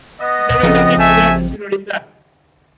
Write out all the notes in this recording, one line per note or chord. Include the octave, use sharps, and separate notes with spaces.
B3 D#5
G#1 F2 C#3 F3 D#4
A1 A3 E5 G#5